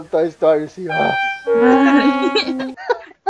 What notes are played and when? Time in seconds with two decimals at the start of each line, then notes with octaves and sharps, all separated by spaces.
0.91 G5
1.47 C#4 A#4
1.90 C4
2.43 C4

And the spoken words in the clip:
do Toy Story, assim, ó. Ai.